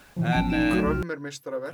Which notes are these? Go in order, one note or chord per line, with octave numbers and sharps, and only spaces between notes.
B2 E3 F3
G#1 F#3 C#4 G5 A5 D7
D#4 D7 E7
F#3 A3 F#4
B1 C3 F6